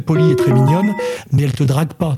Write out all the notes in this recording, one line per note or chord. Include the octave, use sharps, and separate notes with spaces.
F#4
F4
A3
A#5
B6
B4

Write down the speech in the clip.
polies et très mignonnes, mais elles te draguent pas.